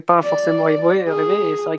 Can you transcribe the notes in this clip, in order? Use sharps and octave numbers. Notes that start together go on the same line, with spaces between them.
D5
G#4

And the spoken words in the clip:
pas forcément rêver, et c'est vrai